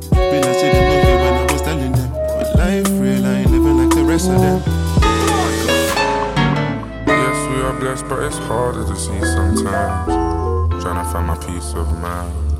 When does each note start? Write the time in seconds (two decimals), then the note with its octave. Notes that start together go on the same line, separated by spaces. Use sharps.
0.14 F#4 C#5
2.13 D#5
2.60 G3
3.48 E4
4.20 F#3
5.02 A2 G#4 A5 A#6
5.68 E2 C#5
5.96 C#3 D#5 A5
6.36 G2 D3 F#3 A#3 C#4
6.56 A3 D4
7.07 D3 D#5 A#6 C7
9.21 E4 C5 F#5 G#6
9.51 A3 C4 G4
9.72 C5 E5 F5 B5 F#6 G#6
9.85 F#5 D6
10.07 A1 E4 G#4 F#5 A5 E6
10.42 F#4 A#4